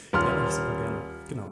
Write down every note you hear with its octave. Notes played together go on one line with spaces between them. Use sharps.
D#1 C6 F6